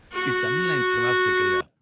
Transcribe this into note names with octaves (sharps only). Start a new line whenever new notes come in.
F#4